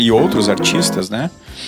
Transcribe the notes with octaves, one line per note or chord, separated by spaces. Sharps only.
G#3 B3 C4 F4
D#4 F#4
E3 C4 F4 A#4 B4
G#3 B4 C#5